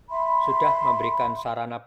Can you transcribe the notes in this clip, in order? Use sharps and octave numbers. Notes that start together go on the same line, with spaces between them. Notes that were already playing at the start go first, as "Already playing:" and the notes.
E5 B5 C6